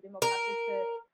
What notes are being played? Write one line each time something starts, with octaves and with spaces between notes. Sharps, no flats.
A#4